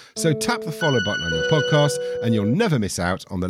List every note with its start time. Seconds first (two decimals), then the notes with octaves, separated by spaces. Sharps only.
0.16 A3
0.81 F#6
1.31 F#3 B3 B4